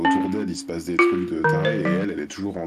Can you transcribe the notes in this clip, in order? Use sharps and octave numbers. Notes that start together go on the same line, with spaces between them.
C#4
F4
D#3
C5
F#3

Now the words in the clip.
Autour d'elle, il se passe des trucs de taré et elle, elle est toujours en